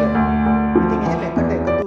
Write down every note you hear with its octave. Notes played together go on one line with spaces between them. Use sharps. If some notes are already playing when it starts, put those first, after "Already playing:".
Already playing: D2 D5
D2
D2
F3
E3
E2
D5